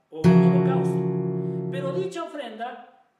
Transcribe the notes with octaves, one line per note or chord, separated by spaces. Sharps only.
C#3 E3 F3 F#4 A#4